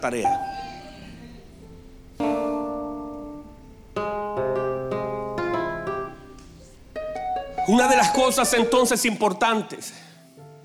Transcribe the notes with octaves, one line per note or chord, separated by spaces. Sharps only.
G5
A3 A#3 D4
G#3
C3
G4
G#3
F4
E4
G4
D#5
F#5
C#5
F#5
G#5
C#5
D5
A#4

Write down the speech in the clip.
tarea. Una de las cosas entonces importantes